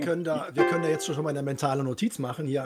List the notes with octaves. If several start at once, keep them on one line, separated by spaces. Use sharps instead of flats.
F4 G4 C5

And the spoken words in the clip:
können da, wir können da jetzt schon mal eine mentale Notiz machen hier